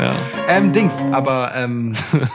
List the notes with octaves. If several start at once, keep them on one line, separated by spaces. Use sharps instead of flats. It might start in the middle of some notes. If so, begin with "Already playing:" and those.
Already playing: F4 A#4 C#5
A#3
F4 A#4 C#5
C#3
F3 A#3
C#3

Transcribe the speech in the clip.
Ja. Ähm, Dings, aber ähm,